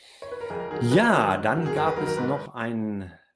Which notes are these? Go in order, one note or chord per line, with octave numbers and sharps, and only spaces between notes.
C#5
B4
A#4
F2 G#4
A#4
D#3 F#3 G#4
A#4
F2 B4
D#3 F#3
G#2
D#3 F#3
G#4
G#2 A#4
B4
D#3 F#3 A#4
A#4
G#2 B4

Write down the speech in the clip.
Ja, dann gab es noch einen